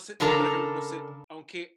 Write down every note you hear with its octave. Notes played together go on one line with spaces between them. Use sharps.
C#3 D4 A4 A#4 A#5